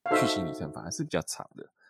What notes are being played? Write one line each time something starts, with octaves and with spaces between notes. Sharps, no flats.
F5
D#4 F#4 A4 C5 E5